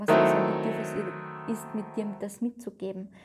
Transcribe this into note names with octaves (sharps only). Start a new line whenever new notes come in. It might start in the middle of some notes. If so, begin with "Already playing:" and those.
D#3 F#3 A3 C4 E4 A4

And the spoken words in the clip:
was mir so ein Bedürfnis ist, mit dir das mitzugeben.